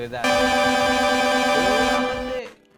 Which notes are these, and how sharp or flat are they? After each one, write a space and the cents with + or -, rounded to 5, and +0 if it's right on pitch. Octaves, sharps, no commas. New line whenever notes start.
B3 +40 D5 +0 G5 +15